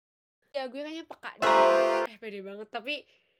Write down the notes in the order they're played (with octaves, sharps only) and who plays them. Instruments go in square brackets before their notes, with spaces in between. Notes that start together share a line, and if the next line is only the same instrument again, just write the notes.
[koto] A3 G#4 B4 [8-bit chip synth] F4 G4 [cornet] C5 [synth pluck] E5 A#5